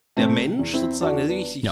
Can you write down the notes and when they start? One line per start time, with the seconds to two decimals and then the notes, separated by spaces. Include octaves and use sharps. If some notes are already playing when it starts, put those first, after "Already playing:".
0.17 C3 A3 C4
0.59 E2
0.74 C4 E4
1.01 E2 D4 F#4
1.29 B3 D4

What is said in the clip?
der Mensch sozusagen, der sich ja.